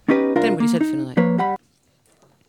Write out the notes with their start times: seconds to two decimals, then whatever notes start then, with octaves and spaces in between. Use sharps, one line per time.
0.08 B3 C#4 D#4 G4 B4
0.36 C2 D4 F4 A#4 F5
0.60 A#3
0.81 D#4
1.17 F3 A#3 B4 C#5
1.38 G3 F#5 B5